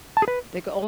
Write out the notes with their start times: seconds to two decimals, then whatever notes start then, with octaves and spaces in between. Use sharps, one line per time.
0.17 A5
0.22 G#4
0.28 B4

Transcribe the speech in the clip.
D'accord. On